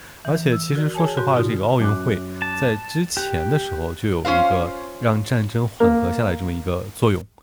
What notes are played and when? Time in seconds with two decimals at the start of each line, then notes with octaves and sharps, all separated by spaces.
0.25 E3
0.50 E3 E6
0.75 F#4 A#4 D5
0.95 G#4 C#5 G#5 A5
1.17 G#2 F#4 C6 G6
1.34 B2 D3 G3 D#4 F4 D#6
1.79 F#2 D6 F#6
2.42 A5
3.17 G4 F#6
4.25 C#4 F4 C5 F5
5.80 A#3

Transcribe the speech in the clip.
而且其实说实话，这个奥运会在之前的时候就有一个让战争缓和下来这么一个作用，